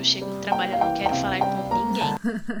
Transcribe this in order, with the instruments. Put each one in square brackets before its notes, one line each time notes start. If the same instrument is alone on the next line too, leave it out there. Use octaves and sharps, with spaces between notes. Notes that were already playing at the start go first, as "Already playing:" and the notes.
Already playing: [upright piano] C3 E3 A#3
G3
A#3 G5
F5
E3 G5
G5
C3 F5
G3 G5
A#3 A#5
D3 A5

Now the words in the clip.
eu chego do trabalho e eu não quero falar com ninguém.